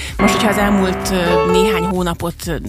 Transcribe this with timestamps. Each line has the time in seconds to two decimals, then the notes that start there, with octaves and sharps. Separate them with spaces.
0.19 G1 C2 B2 G3 C#6 C7
1.27 A4 C#5
1.49 A4 E6